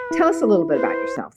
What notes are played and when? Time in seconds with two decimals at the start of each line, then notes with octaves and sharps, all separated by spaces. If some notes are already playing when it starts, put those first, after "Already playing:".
Already playing: B4
0.11 E4
0.43 E4
0.75 B4 C5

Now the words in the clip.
Tell us a little bit about yourself.